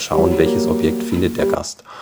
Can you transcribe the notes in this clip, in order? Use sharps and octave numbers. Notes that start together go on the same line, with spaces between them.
G3
F#3
G3
A#3
G3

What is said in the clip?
schauen, welches Objekt findet der Gast.